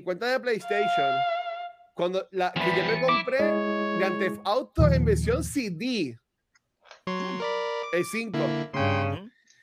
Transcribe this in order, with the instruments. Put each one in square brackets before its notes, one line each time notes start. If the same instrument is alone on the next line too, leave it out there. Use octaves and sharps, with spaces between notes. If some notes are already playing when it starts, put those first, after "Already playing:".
[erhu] F5
[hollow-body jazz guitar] E2 B4 [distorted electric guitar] F3 G3
[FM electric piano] C#7
[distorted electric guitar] E4 [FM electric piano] D6
[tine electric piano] G#3 E4 G#4 [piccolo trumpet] C#5 [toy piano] D#5
[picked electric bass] D#2 A#2 D#3 F3
[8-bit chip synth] F#3 C#5 C6
A#4 D5 B5
D6
D3 A#3 E4
[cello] G2 C#3 [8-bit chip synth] G5 C6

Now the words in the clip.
cuenta de PlayStation, cuando la que yo me compré Grand Theft Auto en versión CD, el 5. Ujú.